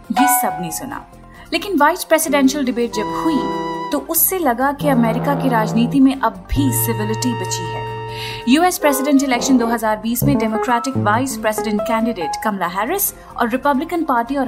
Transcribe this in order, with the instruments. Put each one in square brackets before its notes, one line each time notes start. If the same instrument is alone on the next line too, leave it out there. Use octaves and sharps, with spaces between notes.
[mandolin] F#5 G#5 B5 F#6
[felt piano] G3
[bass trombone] E3 [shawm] B5
[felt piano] G3 F4
[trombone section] D2 A#2 [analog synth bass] E3
[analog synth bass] A#2 [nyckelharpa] A4 A#5
[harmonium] G#4 B4 C5
D#5
F3 F#3 G#3 A3 B3 C4
B3 D4 F#4 G4 A4 A#4
[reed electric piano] C#2
A3
G#4
E6
A2
A3
G#4
E5
G#5